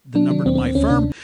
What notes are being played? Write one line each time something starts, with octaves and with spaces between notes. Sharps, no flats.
F#3 D4
D#3 D4
D#2 C4
C4
D#2
C4
D2 C#4
C3 D4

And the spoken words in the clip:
the number to my firm